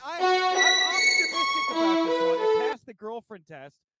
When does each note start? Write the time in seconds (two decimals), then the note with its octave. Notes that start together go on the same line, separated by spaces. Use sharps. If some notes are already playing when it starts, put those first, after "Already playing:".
0.21 F#4
0.58 B6
0.94 C#7
1.34 C#6
1.73 E4
2.09 B4
2.40 A4